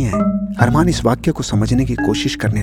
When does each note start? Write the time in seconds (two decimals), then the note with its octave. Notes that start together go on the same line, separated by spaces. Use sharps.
0.13 G#3
0.20 G3
0.59 A#3
1.98 D4